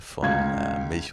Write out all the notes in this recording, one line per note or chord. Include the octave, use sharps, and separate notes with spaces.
C#2 F5 G#6